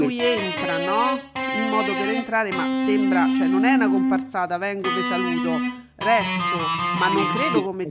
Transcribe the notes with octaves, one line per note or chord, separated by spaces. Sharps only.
E4
D#4
C#4
C4
C4
B3
G3
F#3
F3
E3
F3
E3
F3
F3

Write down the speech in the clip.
lui entra, no? Il modo per entrare, ma sembra, cioè non è una comparsata, vengo, vi saluto, resto, ma non Sì, credo sì, come...